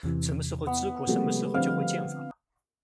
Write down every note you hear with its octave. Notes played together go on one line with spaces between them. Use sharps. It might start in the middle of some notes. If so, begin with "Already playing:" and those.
E2 C3 E3
B3
C3 F3 G3 A3 A#3 G#4
D3 F3 C4 F5